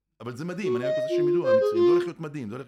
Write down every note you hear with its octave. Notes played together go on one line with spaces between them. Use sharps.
F#4
D#5
F4
C5
G#4
F4